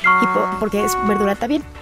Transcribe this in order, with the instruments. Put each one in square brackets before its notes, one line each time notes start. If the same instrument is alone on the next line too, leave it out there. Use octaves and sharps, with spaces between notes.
[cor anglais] F#3 [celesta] C#6 F6 C7
[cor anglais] F#4